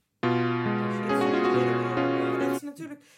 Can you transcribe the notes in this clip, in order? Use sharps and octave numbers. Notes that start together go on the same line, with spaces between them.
B2 F4
G#3
C#4 G#4
F#4
F4
F#4
B2
C#4 F4
C#4